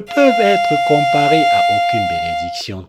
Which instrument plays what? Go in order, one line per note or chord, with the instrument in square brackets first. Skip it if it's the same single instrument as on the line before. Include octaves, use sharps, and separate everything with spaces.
[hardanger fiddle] F5